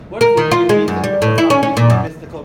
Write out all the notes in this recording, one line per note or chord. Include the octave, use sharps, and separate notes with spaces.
A#4
D#3
F4
G#3
F#2
G3
A2
E4
C#4
C#4
A#2
F#2